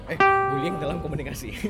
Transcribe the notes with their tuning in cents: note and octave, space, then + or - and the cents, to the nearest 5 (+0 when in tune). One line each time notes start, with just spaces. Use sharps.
G4 -10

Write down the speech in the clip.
Eh, bullying dalam komunikasi.